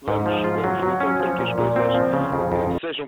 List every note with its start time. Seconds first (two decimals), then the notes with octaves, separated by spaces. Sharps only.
0.08 G#2
0.26 F3
0.44 F4
0.64 F#3
0.82 F#3
1.00 C#4
1.20 F3
1.39 A#2
1.58 A#2
1.76 C4
1.94 F3
2.13 C#3
2.32 F2
2.52 F2